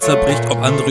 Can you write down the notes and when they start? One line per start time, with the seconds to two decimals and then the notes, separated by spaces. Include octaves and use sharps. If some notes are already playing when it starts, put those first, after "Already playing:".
Already playing: F#3 A3 F4
0.29 A#2
0.67 F3 A3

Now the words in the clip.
zerbricht, ob andere